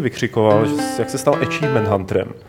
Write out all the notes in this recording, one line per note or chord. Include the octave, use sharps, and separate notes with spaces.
D3
C4
E3
A3